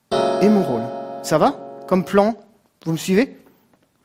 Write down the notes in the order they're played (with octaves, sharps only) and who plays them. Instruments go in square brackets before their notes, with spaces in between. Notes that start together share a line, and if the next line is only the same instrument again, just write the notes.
[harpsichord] A#2 C#3 F#3 G#3 A3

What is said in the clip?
et mon rôle. Ça va Comme plan? Vous me suivez?